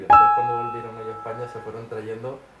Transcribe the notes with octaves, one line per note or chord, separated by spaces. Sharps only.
G#5 E6